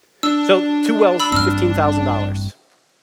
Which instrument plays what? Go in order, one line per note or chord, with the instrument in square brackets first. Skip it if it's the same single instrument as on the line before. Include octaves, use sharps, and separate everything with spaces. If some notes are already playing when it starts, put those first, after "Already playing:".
[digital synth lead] D4 [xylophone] E6
[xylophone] B5 E6
[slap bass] A1 G2 C4 [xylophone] E6 F6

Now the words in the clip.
So, two wells is $15,000.